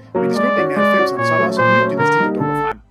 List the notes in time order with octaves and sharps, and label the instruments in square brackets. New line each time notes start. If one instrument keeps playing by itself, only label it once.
[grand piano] F#3 A#3
[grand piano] G#3 [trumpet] D5
[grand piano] C#4 F#4
[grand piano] G#3 [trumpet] D5
[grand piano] C#4 F#4
[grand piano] A#2 [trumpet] C#5
[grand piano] F#3 A3 C#4
[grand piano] A#2 [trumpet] C5
[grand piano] F#3 A3 C#4
[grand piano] D3 [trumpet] A#4
[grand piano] G3 A#3 D#4
[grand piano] D3 [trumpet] A4